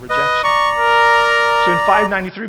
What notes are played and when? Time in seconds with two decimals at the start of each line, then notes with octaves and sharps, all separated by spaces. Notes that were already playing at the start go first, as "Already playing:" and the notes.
0.10 B4 D#5
0.44 D5 A#5 C#6
0.78 A#4